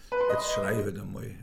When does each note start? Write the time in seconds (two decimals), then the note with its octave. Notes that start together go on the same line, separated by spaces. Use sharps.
0.12 B4
0.21 C6
0.30 D#5